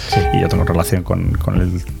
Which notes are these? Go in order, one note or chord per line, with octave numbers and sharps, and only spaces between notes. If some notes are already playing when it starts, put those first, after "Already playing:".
G#4 G5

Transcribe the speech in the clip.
Sí. Y yo tengo relación con, con el